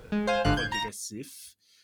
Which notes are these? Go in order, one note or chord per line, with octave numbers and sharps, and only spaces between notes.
G#3
C5 F5 G#5
G1 G#2 D3 F5 F#6
G6 G#6
A#5 A#6